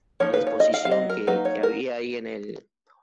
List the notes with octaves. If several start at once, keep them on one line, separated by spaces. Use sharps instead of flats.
F3 A#3 D#4 C#5
B4
C#5
D#5
F5
F5
D#5
A#4
F#3 A#3 D#4 B4
C#5
A#4